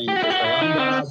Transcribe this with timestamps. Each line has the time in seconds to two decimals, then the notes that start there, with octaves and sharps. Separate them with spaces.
0.08 G4
0.16 F#4
0.23 E4
0.30 F#4
0.44 E4
0.62 D#4
0.79 C4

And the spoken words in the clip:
en Cochabamba, a